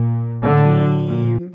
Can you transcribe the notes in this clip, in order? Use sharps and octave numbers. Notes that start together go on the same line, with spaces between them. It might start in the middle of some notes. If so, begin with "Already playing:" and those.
Already playing: A#2
A2 D3
A#2